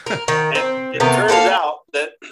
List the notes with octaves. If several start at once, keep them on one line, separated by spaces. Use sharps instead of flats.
A#4
D#3
C4
C3 A3 B3 A#4
A#3 A4 B4 F5